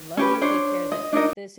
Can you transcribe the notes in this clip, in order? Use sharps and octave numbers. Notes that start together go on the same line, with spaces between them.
C#4 G4 B4
D4 C5 C#5
D#5
D4 D#4 A#4 D#5